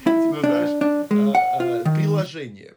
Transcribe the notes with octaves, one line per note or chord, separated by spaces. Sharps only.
E4
D4
D4
G#3
F#5
F4
D#3